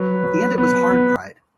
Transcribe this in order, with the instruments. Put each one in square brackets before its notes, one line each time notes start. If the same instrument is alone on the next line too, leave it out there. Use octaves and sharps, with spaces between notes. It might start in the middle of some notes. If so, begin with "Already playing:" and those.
Already playing: [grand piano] F#3 [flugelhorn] B4
[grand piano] F#3
[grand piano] B3 [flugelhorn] B4
[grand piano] B3